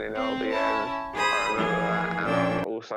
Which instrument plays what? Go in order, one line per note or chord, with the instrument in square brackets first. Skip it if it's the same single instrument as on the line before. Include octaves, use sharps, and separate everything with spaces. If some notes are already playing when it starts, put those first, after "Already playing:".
[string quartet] C4
C#4 E4 A5
G#4 C5 B5 D#6
E3 F3 A#3 G#4
A#2 F3 C#4 D4 G5 E6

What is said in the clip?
in LDN. I remember that. And I also